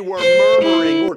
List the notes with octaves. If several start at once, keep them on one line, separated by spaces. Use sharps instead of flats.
C5
E4